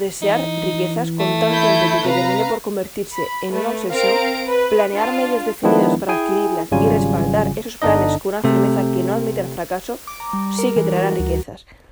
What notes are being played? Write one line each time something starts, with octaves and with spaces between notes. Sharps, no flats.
E3 D#4
A3
E4 G6
C3 B4 F5 A#5
B5
A3 B4
C4 A#4 F5 A#5 D7
B4
D4 F4
D#3 F3 G#3 B3 D4 E4
E4 G#4 G5 G#5
G#1 C#3 F#3 G3 F4 G#5
G1 D3 D4 D#4 D#5
C3 A3
D6
A#5
G3
A#4
E3
F#4
D2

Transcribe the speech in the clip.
desear riquezas con tanto ímpetu que termine por convertirse en una obsesión, planear medios definidos para adquirirlas y respaldar esos planes con una firmeza que no admite el fracaso, sí que traerá riquezas.